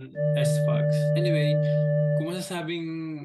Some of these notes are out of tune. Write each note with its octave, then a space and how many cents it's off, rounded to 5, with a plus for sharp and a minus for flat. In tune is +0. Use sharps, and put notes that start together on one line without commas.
D#3 -40 D5 +0